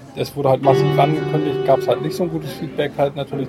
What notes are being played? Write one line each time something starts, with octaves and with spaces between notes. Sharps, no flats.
D3 F3 F#4 G4 G#5